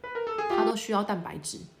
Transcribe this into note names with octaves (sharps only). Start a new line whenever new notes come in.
B4
A#4
A4
G#4
F4 G4